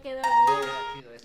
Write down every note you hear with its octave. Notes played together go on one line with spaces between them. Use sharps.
A#5
G#4
A#4